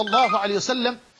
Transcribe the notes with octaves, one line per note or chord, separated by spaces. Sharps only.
G6
E6
D7
C7
D#6